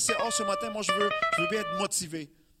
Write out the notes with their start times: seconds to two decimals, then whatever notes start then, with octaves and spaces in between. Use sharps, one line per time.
0.09 D#5
0.19 C#5
0.25 D5
0.89 D5
1.01 D5
1.11 D#5
1.22 E5
1.33 E5
1.38 D#5
1.54 D5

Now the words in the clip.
c'est, oh, ce matin, moi, je veux bien être motivé.